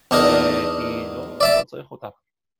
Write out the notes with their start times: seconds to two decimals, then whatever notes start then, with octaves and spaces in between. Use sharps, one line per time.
0.11 E2 D4 D#4 A#4
1.41 D5 E5 A5